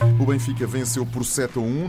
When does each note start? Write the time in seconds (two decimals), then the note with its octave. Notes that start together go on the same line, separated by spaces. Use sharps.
0.01 A#2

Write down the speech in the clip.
o Benfica venceu por 7 a 1.